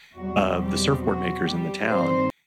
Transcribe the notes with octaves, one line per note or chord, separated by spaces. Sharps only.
E2 B2 F#3 G3 C4 F#4
G3 G4
F#3 F#4
G3 G4
G2 D#3 G3 A#3 C4 D4 C5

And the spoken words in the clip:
of the surfboard makers in the town.